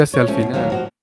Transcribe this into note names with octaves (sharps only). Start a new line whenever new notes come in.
C#5
F3 A3 C#4
B2
D2 D#3 F#3 D#4 F5
F3 F#4 D#5